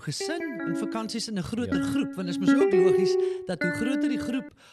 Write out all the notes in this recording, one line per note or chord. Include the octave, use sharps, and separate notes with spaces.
G4
E4
C#4
C#4
C#4
G4
F#4
D4